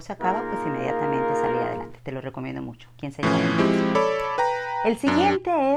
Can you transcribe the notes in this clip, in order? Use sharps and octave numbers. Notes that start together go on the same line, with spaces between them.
A#3 D#4 F4 G#4 A#4
A2 E3 F3 C#4
F3 G#3 C4 E4 G4
A4 C#5 D5 B5 D6
B4 G5 A#5
F#2 D4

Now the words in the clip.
se acaba, pues inmediatamente salir adelante. Te lo recomiendo mucho. ¿Quién se ha llevado mi queso? El siguiente